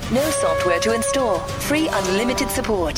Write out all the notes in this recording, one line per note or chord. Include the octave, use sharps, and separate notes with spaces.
C#5
G3